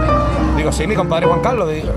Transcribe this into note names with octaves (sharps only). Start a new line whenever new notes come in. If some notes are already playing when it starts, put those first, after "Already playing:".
Already playing: G#2 D#3 D#5 D#6 F6
G#1 D5 D6
G#2 D#3
D2
D3 F3
D2 B4 B5